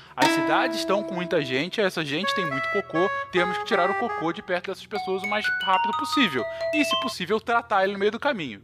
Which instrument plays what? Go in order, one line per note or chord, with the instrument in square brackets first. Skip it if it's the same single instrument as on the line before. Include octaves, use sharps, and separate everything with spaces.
[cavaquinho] D#4 E4
[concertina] C#5
E5
C#5
G#4
G4
G#4
[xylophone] F#5
C#7
F#6
F#7
A#5
D#6
D#6
E5
E5
E7
C6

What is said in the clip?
As cidades estão com muita gente, essa gente tem muito cocô, temos que tirar o cocô de perto dessas pessoas o mais rápido possível. E, se possível, tratar ele no meio do caminho.